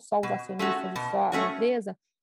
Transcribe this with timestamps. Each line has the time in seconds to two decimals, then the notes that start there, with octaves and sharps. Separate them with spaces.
0.23 B2
0.59 A3 C#4 F#4
0.96 B2
1.32 A3 C#4 F#4